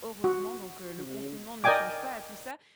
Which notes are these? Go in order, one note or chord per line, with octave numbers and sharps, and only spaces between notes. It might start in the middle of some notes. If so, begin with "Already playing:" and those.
F#4
A#4 D5 D#5 G5 G#5 D6